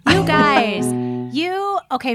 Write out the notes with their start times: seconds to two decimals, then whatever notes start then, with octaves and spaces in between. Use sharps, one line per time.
0.09 A1
0.32 G#3
0.54 G#3
0.77 B2